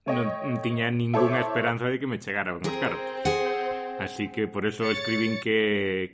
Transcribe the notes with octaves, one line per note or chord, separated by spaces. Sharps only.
A3 C#5 D#5 G5
E4 A4 C5 C#5 D6
C4 G#4 A#4
G#4 C5 F#5
C#5 A6 C#7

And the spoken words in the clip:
non tiña ningunha esperanza de que me chegaran os cartos. Así que por eso escribín que,